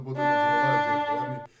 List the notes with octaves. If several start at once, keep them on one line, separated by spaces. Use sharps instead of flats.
D4